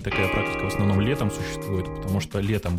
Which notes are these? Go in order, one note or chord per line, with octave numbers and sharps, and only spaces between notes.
D#3 C#4 F4 G4 G#4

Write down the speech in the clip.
такая практика в основном летом существует, потому что летом